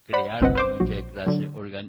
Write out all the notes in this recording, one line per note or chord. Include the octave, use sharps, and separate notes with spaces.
C5 D5 F#5 B5
G1 C2 C4 B4 D#5 F#5
B4 C5 D6
A#1 F#3 F#4
D3 F#3